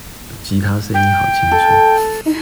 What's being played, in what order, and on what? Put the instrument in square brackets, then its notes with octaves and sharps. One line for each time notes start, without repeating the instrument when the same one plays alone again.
[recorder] G5
[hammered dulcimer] A4